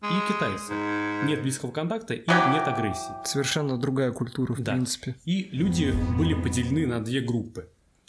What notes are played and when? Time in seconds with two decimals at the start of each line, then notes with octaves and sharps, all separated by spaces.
0.03 G#3
0.69 G#2
2.29 E3 F#3 G4
5.57 F2 G#2 B3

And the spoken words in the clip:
И китайцы, нет близкого контакта и нет агрессии. Совершенно другая культура, в Да. принципе. И люди были поделены на две группы.